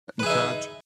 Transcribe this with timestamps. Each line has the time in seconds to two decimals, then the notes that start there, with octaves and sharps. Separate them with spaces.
0.20 B4
0.23 G#4
0.26 E5
0.30 D#4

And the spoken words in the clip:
إنتاج